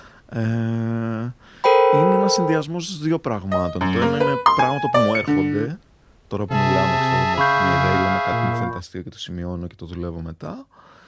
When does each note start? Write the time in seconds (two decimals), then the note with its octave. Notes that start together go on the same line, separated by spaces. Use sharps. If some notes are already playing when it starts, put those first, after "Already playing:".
1.64 A4 A#4 C5 G5 B5
3.52 D#5
3.81 F#2
4.02 A#3
4.20 B4
4.46 C6
4.59 G#5
4.94 D5
5.15 C#7
5.27 D3
6.51 C3 G#4 E5 A5
7.38 C#3 F5 B5 C#6 G6
8.32 A#2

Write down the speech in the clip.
Ε, είναι ένας συνδυασμός δύο πραγμάτων. Το ένα είναι πράγματα που μου έρχονται. Τώρα που μιλάμε, ξέρω εγώ, μου έρχεται μια ιδέα ή λέμε κάτι που μου φαίνεται αστείο και το σημειώνω και το δουλεύω μετά.